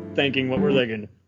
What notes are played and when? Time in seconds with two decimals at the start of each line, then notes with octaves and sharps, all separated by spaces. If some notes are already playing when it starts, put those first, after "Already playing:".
Already playing: G2 F3 A3 E4 A4
0.57 D3 F3 G3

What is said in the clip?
thinking what we're thinking